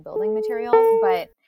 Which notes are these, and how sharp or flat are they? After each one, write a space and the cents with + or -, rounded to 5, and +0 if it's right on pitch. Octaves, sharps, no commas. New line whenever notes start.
A4 -35
A4 +45